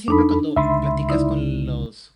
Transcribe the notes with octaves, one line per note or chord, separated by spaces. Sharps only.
F2 D4 D#4 A4 B5
C#2 D3 E5 B5 C6
D#4 E4 D5